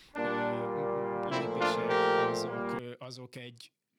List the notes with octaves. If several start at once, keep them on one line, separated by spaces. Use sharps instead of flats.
A#2 G3 A#3 D4
A#2 F3 A3 C4 E4
D4 F4
G4 A#4
A#2 G3 A#3